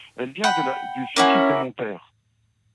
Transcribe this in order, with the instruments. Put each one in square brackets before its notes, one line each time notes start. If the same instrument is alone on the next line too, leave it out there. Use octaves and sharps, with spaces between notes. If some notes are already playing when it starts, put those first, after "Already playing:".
[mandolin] F#5 G5 B5
[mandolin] A#3 E4 F#4 [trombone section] C#4